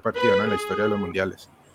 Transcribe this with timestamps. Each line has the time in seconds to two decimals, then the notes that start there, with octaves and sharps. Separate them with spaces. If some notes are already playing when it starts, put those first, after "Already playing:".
0.17 B4
0.50 G#4